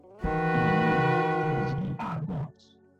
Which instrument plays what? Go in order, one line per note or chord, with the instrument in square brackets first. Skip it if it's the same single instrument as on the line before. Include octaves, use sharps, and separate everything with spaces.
[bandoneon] D#3 [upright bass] E3 [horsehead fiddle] F#4 B4